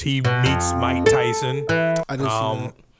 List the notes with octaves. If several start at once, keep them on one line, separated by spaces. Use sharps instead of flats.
B2
F2
A4
E3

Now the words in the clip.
He meets Mike Tyson. I didn't Um.